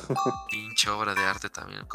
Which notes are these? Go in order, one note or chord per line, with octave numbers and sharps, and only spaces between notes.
G5 C#6 D6
D7 E7
B5 C#6 G6 A6 D7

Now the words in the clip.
Pinche obra de arte también.